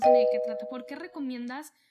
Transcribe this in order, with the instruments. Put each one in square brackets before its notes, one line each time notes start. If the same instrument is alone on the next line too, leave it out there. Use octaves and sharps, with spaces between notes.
[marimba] B4 D#5 G5